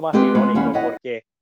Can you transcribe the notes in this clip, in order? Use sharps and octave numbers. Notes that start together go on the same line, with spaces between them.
G#3 B3 C4 F4 G4 B4
G#3 B3 F4
D#2 G3 C#4 E4 F5 F#5
E4 C#5 D#5 F#5